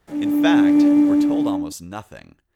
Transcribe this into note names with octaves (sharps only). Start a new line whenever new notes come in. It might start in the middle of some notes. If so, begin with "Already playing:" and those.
D4